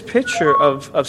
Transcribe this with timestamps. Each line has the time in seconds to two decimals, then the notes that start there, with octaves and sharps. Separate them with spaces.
0.25 F#6
0.35 F5
0.44 C#6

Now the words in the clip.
picture of, of